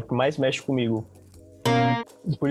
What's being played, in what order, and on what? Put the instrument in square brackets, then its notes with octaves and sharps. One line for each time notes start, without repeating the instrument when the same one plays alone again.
[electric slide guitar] B2 C#4 [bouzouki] A#3